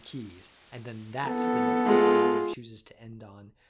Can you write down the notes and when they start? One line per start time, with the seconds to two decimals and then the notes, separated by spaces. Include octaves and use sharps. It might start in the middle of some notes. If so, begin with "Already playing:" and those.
1.27 B3 A4
1.85 G#3 F4